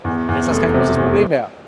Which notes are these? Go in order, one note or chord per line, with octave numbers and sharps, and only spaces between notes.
E2
E2
F1
C3
E2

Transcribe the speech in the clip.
dann ist das kein großes Problem mehr.